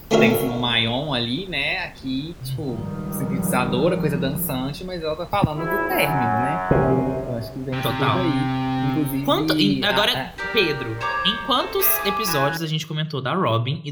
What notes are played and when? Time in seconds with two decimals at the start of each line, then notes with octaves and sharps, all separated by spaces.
0.11 A3 C#4 D4 F#4 A#4 E5
2.58 C#2 G#2 D#3 F3 G3
5.56 G#1 E4
5.89 F#2
6.71 C3
7.73 C3
10.38 G4 A#4 D5
11.01 C5 C#5 A#5 D6
11.58 C4 A4
11.80 G4 G#4 E5
11.96 G#5 D6
12.27 E4 F#4 G#5